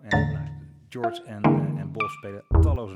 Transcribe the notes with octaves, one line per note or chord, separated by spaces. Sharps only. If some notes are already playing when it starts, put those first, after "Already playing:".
E2 A2 D3 A#5 A6
F4
D3 E3 G#3 A#3
D6
G#1 E2